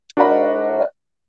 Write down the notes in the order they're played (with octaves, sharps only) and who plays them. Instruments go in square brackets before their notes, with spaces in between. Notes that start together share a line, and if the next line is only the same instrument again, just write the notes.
[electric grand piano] D4 F#4 A#4 F#5 A#5 B5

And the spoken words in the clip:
Eh,